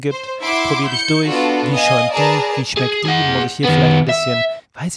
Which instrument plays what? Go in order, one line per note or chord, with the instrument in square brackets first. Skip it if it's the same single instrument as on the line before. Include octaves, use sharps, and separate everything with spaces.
[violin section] C5
E4 E5 F#5 C6 D6
G6 C#7
B3 D4 F4 F#4 A4
D#5 F5 G#5 D#6
G#4 A#4 B4 D5 A5 A#5
[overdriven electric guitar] G#4
G#4 F#5
D#3 B3
E5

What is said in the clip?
gibt, probier dich durch, wie schäumt die, wie schmeckt die, muss ich hier vielleicht ein bisschen, weiß